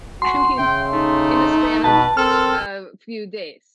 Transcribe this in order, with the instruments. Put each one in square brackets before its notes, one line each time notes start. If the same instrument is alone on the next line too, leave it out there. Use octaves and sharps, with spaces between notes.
[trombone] F#4 [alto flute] G#5 [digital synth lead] C6
[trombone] C#3 [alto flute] E5 [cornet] G5
[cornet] A3 [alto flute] D#4
[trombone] B2 [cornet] B4 [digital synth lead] A5
[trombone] C4 [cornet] A4 [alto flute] A#4 [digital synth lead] F6